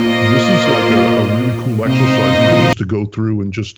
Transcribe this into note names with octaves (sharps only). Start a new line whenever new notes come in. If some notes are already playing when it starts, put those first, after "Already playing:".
Already playing: A#2 A#3 F4 C5 D#5
A#2
C3 A#3 D#4 C5 D#5
C3
C3
F3
D#3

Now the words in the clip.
this is like a, a really cool exercise, even just to go through and just